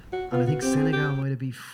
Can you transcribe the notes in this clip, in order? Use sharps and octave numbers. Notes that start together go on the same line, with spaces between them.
F#4
B3 F4
F#4
C4 G4
G#4
G4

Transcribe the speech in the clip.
and I think Senegal might have be